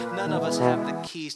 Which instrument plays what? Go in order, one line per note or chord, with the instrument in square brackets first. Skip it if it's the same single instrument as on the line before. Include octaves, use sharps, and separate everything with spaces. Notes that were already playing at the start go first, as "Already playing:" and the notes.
Already playing: [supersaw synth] A#2 A#3 B4
[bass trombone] D#3 [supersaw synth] E3 G#3 B3 E4
[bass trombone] B2